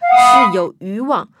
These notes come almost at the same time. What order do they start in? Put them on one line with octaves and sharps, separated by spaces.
F5 F#5 D#6 B5